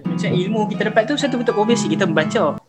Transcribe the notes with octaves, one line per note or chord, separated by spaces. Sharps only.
D#3 F3 G3 B3 C#4 D#4
D#5 F5 F#5
E3 C#4 G5 A5
G#5 B5 D6
A2 C#3 E3 G#3 F#4 G#4
A2 A4 C6 C#6 E6